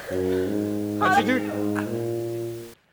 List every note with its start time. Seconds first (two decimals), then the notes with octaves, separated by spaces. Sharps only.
0.11 F#2
0.46 G#2
1.17 G#2
1.52 G#2
1.88 A#2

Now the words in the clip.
How'd you do?